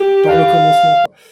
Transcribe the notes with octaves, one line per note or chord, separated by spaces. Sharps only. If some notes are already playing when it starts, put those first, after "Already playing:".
Already playing: G4
F5